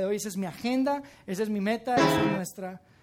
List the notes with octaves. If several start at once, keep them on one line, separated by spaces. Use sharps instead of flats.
D#2 C#3 C4 E4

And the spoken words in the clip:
de hoy, esa es mi agenda, esa es mi meta, esa es nuestra,